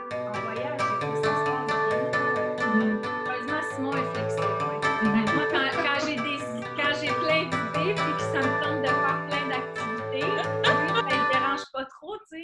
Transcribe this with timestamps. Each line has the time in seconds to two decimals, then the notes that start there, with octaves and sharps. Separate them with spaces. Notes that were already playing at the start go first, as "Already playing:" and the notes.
Already playing: B3 G4
0.11 B2
0.34 G3 E4 G4
0.56 B2
0.79 G3 E4 G4
1.01 D3
1.23 A3 D4
1.46 D3
1.68 A3 D4
1.91 B2
2.13 B3 D4 A4
2.36 B2
2.58 B3 D4 A4
2.80 G3
3.03 B3 D4 A4
3.25 G3
3.48 B3 D4 A4
3.70 A2
3.92 E3 G3
4.15 A2
4.37 E3 G3
4.60 D3
4.82 G3 E4 A4
5.05 D3
5.27 G3 E4 A4
5.50 B2
5.72 B3 E4 G4
5.95 B2
6.17 B3 E4 G4
6.40 B2
6.62 B3 G4
6.84 B2
7.06 B3 G4
7.29 E3
7.52 G3 E4 B4
7.74 E3
7.96 G3 E4 B4
8.19 A2
8.42 E3 G3 D4
8.64 A2
8.86 E3 G3 D4
9.09 E3
9.31 G3 E4 A4
9.53 E3
9.76 G3 E4 A4
9.98 A2
10.21 E3 G3 D4
10.44 A2
10.66 E3 G3 D4
10.88 G3
11.10 D4 B4
11.33 G3